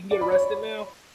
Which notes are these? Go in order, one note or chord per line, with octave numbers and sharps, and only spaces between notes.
D5
B5
C#5